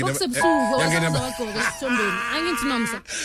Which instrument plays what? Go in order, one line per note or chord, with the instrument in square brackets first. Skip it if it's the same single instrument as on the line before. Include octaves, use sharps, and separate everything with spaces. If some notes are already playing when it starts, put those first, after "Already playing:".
[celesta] E5 G#5 B5 G#6